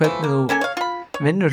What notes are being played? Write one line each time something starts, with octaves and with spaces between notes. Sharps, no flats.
E3 F3 A3
A#3
A#3 C#4 A4 G#5
C#5 F5
F4 B5
C#5